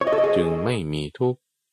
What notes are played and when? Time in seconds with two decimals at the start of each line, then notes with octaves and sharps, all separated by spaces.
0.01 C#5
0.07 D#5
0.12 A4
0.18 D#5
0.24 G#4